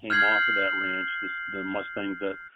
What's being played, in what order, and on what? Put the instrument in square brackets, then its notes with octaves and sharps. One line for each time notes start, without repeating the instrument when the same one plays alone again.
[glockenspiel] F6 G6 G#6 C7 F#7